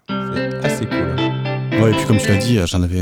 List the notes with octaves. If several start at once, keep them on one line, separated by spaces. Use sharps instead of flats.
C2 C3 G3
C4
A3 D4
C2 C3 G3 C4 E4
E4 A4
D4 G4
D2 D3 G3 C4 E4
C4 E4
C4
A3
C4